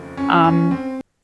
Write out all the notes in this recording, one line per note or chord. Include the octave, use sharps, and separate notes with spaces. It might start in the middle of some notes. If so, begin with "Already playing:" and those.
Already playing: F1 D#2 C#3 F3
C#4
C#4
C4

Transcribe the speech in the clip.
Ähm, Mhm.